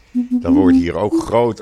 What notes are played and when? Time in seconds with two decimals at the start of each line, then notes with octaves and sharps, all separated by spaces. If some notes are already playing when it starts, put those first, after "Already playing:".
0.15 B3
0.31 B3
0.47 C4
0.55 D4
0.63 C4
1.12 E4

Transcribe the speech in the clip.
daar wordt hier ook groot